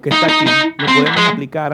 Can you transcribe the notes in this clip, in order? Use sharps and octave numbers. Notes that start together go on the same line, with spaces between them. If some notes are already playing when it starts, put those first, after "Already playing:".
D#4
D#4
D#4
C4
G#3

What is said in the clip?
que está aquí lo podemos aplicar